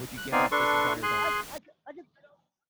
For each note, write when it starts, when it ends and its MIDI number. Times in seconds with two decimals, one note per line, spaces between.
0.17 0.27 90
0.32 0.46 59
0.32 0.46 60
0.32 0.46 63
0.32 0.46 74
0.32 0.46 77
0.32 0.46 80
0.52 0.93 62
0.52 0.93 69
0.52 0.93 71
0.52 0.93 84
0.52 0.93 85
1.03 1.40 68
1.03 1.40 80
1.03 1.40 84
1.03 1.40 90